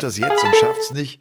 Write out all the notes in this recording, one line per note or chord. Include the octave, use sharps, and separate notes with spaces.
F5
G#4
B5
A5
A4